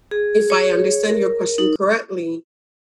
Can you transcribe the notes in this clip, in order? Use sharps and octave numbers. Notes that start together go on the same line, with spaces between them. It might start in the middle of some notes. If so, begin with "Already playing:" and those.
G#4
C#5
A#4
D#4